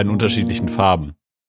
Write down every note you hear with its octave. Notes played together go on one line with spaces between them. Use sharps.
A#2
A#3
A#2
D#4